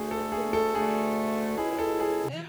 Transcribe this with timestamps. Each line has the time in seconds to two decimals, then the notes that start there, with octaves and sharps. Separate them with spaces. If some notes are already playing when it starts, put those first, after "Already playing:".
Already playing: D2 D3 A3 G#4
0.11 A4
0.32 G#4
0.53 A4
0.74 D2 D3 A3 G#4
1.58 C#2 B2 G#3 C#4 E4 G#4
1.79 A4
2.00 G#4